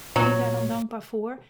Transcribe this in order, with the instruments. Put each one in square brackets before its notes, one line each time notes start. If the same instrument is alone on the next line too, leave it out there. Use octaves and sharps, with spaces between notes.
[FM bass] A#2 [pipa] F#3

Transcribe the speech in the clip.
ben ik daar dan dankbaar voor.